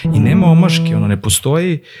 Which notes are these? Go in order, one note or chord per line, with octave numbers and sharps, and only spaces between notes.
E3
D3
F#3
A3
E3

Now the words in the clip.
I nema omaške, ono, ne postoji,